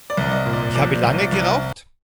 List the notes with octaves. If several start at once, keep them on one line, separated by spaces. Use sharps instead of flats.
D5
C2
D#5
A#2
D5
F3 D5
C2
D5
C2